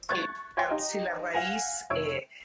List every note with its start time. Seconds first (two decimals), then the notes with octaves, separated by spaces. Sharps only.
0.09 C#6 F#6 G#6 A6
0.57 C#5 F5 G5 G#5 C6
0.70 D#4 G4
1.34 F5 F#5 G#5 A#6
1.90 F1 C#5 E6 D7